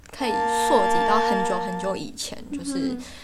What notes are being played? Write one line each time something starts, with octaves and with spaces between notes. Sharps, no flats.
A#3 A5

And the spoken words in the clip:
可以溯及到很久很久以前，就是